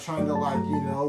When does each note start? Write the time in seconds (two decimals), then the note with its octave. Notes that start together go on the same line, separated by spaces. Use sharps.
0.17 G2 F#3 A3 D5
0.35 A5
0.55 G2 F#3 A3 A#5
0.73 A5